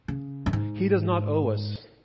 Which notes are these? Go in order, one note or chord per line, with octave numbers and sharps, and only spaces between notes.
C#3
F#2
G#2